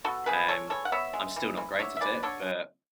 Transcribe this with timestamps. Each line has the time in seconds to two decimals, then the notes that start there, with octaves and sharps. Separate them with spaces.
0.04 B3 F#4 A4
0.26 B3 G#4 B4
0.49 G#3 A4 C#5
0.70 E3 A4 C#5
0.85 F#5
0.92 B3 C#5 E5
1.13 G#3
1.36 E3
1.57 E3
1.79 D3 C#5 E5
1.97 E5
2.01 G#3 B4 D5
2.23 D3 A4 C#5